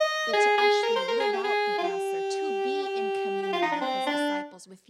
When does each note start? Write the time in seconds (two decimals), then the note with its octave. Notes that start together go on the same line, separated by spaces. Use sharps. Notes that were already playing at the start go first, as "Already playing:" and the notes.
Already playing: D#5
0.33 G#4
0.58 G#4
0.83 A#4
0.96 C5
1.08 A#4
1.20 G#4
1.33 G4
1.44 G#4
1.78 F4
1.83 G4
2.82 G4
3.43 G4
3.52 F4
3.62 D#4
3.72 D4
3.81 C4
4.06 D4